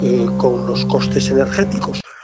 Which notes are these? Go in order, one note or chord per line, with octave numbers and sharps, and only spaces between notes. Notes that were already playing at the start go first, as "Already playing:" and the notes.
Already playing: C3 G3
C2
G3
C3
F2
C3
G1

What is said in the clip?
con los costes energéticos